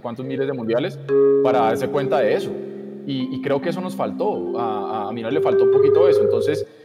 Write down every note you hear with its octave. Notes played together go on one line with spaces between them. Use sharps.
C#3 A#4
C#3
C#4 G#4
G3
G#3 G4
G#3 F4
G#3
C4
G3
C4
F4
C4 G4
G#2
G#2 G4
G4
G#2 G#4
G#4
C5
G#2 A#4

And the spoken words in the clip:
cuántos miles de mundiales para darse cuenta de eso. Y, creo que eso nos faltó. A, a, mí no le faltó un poquito eso. Entonces,